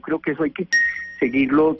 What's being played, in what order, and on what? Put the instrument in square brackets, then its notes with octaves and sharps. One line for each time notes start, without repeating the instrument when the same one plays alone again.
[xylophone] A#6